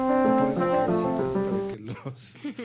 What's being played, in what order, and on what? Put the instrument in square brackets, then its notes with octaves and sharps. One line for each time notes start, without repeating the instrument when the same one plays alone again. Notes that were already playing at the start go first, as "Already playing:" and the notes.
Already playing: [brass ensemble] C4
[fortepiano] D4
A3
D4
[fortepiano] F3 [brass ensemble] C4
[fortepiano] D4
[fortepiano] F3 [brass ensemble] A3
[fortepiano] C4
C3
G3
G3